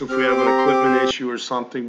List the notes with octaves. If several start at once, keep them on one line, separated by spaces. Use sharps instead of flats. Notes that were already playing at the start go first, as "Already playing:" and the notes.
C4 G4 F6
D6
C6
A#5
C6
D6
C5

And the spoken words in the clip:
if we have an equipment issue or something.